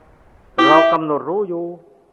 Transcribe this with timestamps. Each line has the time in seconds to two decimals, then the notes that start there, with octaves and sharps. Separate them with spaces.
0.59 E4 G4
0.76 E5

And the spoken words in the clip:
เรากำหนดรู้อยู่